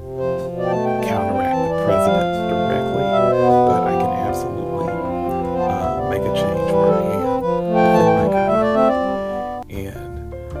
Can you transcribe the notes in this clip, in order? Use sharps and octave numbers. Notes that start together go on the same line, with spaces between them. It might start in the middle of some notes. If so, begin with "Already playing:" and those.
Already playing: C3
F3 C5
B2
D5
G5
A3 A5
G5
G3 A5
F5
G5
C4
G5
E3 A5
D5
G3
E5
F3 F5
A3
C3
G3
B2 E5
C5
B3
B4
F3 A4
G4
B3
F4
C3
E3
F3 E4
E4
C4
F4
F3 G4
B4
B3 C5
A5
G5
C3 E5
D5
G3
B4
E3 D5
C5
G3
B4
F3 A4
A4
C4
B4
F3 B4
A3
G5
E3 A5
G5
G3
G5
A3 E5
D5
C4 E5
D5
G3
B3